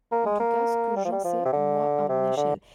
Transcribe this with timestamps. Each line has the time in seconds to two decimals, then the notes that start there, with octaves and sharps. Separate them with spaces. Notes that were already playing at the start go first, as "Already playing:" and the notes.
0.12 A#3
0.26 G#3
0.40 A#3
0.96 G3
1.05 F3
1.12 G3
1.24 F3
1.45 C3
1.53 D3
2.09 C3
2.37 D3